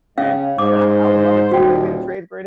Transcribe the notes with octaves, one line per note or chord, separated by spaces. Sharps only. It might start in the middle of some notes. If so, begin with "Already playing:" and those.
C#3 C#4 F5
G#2 C5 D6
D#1 F#4 G5